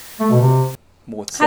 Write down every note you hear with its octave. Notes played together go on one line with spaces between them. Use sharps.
A3
B2
C3